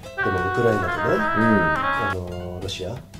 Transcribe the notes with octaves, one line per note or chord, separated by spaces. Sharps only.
G4
F#4
E4
F4
D#4
E4
D#4
E4
D#4
C4
C#4